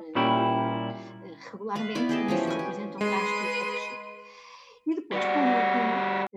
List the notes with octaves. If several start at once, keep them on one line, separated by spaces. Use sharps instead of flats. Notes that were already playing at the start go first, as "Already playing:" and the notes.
A#2 G3 C#4 E4 G4 G5
B4 F5 F#5
B3 E4 D5 B5
G4 G#4 D#5 A5
E3 F3 C#4 G5
F#4 G#5
G4
G#3 B4 C6 D#7
G3 F#4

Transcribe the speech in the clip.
eh, regularmente e isso representa um gasto acrescido. E depois, por último,